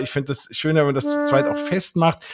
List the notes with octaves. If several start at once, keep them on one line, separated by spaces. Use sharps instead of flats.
D4